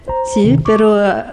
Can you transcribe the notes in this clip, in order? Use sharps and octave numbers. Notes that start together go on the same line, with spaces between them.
C5 A#5
D2 C3 D#3
C#6 D6